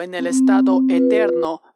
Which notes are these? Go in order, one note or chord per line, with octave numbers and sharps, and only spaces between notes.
C4
F4 B4